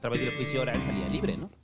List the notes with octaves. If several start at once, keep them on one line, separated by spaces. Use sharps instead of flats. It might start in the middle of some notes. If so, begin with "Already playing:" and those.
D3
C2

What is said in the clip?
través del juicio oral salía libre, ¿no?